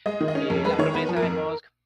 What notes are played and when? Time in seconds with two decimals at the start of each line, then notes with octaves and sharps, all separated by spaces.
0.06 G#3 D#5
0.21 D#3
0.28 D#5
0.35 C#4
0.50 F2 A#4
0.65 G#3 B4
0.79 D#3 C#5
0.94 B3 B4
1.09 F3
1.17 A#4
1.23 F2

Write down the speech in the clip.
Eh, la promesa de Musk,